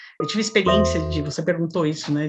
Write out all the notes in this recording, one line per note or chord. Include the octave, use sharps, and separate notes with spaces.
A4
E2 F#4 A4 C5 E5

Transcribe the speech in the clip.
Eu tive experiência de, você perguntou isso, né?